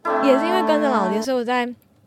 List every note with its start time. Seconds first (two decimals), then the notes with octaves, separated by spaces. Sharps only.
0.05 A3 C4 D4 E4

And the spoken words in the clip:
也是因为跟着老爹，所以我在。